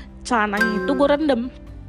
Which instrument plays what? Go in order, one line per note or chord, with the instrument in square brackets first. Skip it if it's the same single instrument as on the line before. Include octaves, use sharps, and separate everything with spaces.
[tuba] F#3 [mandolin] C4 G6